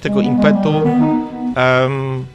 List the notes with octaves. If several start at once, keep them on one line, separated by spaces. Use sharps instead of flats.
G#3
B3
G#3
G3
D#3
B3
D#4
B3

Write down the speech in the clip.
tego impetu em,